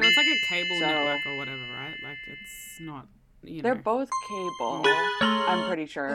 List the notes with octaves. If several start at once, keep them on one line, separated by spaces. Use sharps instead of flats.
A6 C7 E7 F#7
C6
G#4 B5 F#6 A6
A3 C#5 A#5 C6 F6 F#7